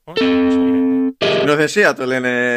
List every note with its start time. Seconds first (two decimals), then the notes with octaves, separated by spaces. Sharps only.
0.17 C4 A4
1.22 G4 G#4 A#4 D#5 E5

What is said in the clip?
Όχι, πώς το λένε; σκηνοθεσία το λένε.